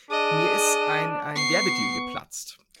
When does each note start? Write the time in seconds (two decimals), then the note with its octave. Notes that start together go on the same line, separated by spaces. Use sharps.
0.11 D4 G#4 D#5 D#7
1.35 B3 C#6 C7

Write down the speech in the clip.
mir ist ein, ein Werbedeal geplatzt.